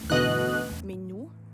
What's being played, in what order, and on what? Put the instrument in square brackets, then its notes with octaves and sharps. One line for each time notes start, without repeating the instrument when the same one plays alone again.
[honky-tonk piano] B2 D3 E3 [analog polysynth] D#5 F#6